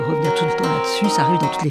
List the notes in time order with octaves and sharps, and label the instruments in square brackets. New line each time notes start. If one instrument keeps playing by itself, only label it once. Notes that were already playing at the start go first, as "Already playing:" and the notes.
Already playing: [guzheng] C4 [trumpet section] A#4
[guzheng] F#3
C4
D#4
F#3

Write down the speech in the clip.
revenir tout le temps là-dessus, ça arrive dans toutes les